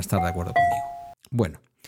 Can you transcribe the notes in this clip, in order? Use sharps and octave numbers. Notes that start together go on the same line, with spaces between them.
F#5
F5
G#5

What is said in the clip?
estar de acuerdo conmigo. Bueno,